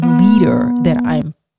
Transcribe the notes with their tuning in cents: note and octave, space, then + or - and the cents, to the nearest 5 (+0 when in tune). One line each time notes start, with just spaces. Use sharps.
B3 -25